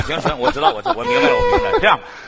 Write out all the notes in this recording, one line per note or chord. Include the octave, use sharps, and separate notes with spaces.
B4